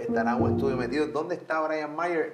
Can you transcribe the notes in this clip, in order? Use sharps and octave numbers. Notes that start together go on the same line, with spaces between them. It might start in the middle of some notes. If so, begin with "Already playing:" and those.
Already playing: A#4
A#3
A#1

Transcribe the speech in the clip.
¿Estará en un estudio metido? ¿Dónde está Brian Mayer?